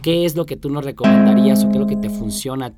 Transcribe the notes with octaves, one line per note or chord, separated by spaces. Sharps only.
G#3 C4 G#4 E5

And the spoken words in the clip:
¿Qué es lo que tú nos recomendarías o qué es lo que te funciona a